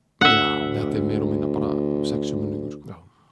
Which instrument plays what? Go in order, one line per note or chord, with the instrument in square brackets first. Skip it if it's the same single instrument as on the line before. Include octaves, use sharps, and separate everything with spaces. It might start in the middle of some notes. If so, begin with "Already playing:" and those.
[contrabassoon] D2 [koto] E5 F#5